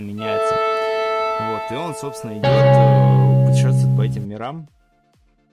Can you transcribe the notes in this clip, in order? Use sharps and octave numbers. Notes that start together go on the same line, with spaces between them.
A4 E5
C2 C#5 G#5